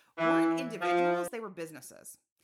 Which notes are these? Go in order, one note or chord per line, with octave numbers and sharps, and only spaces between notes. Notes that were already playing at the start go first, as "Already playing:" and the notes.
E3
F3